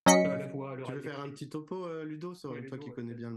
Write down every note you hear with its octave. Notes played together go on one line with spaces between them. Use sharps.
F#3 C#4 D#5 B6 C#7